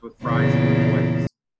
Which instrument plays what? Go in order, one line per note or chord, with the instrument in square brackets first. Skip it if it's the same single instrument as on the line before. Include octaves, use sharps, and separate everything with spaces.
[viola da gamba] E2 A#2 C#3